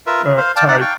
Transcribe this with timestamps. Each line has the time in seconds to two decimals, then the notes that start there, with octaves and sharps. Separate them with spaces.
0.07 F4 A#4 B4 E5
0.23 B4
0.37 C5 F5
0.56 D5 F5 G5 A5
0.68 D#4 D5 F#5
0.81 F5 G5 C#6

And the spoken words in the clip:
uh, type